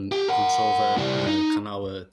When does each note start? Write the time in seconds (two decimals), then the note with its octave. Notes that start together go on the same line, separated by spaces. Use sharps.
0.12 G4
0.28 A#4 F#5
0.98 G3 E4
1.27 D#4